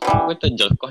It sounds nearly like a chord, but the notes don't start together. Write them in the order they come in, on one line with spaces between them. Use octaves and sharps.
B2 D3 G3 E3